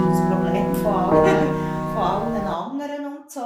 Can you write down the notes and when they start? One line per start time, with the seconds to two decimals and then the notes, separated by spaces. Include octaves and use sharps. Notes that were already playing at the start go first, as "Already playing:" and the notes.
Already playing: E3 F#3 B3 F#4
1.11 D#3